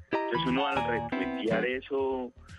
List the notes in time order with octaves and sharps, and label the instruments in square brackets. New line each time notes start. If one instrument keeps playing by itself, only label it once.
[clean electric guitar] E4 G4 D#5 A#5
D2 E3 B5
F#5 A5
D#2 A#2 A#3 D5 G#5 A#5
B3 C4 E4
F3 G#3 B3 D4 G#4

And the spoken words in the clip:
Entonces uno al retuitear eso,